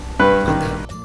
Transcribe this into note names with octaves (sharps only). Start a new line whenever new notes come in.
G2 B4
D#3